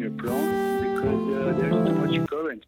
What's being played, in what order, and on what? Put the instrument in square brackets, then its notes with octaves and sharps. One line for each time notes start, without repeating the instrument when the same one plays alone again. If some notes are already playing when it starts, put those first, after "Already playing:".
Already playing: [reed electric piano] D3 A3 C4
[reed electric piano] G3 A#3 [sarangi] G4
[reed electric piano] F3 A3 [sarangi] F4
[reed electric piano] E3
[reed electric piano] D3 F3 [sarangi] E4
[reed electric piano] E3 G3
F3 A3
E3 G3
D3
C3 E3